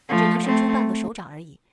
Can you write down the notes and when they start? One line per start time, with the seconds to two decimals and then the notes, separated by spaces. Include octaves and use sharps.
0.09 F3 A3
0.46 A3 C4